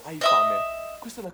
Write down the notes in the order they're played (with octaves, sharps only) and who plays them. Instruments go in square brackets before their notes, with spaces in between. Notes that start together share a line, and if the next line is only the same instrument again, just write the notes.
[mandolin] D#5 E5 D#6